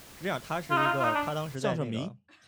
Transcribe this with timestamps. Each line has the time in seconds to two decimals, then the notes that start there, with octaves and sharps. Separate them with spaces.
0.71 F4
0.78 D#4
0.86 F4
0.99 F4
1.04 D#4
1.15 D4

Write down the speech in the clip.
是这样，他是一个他当时在、那个、相声迷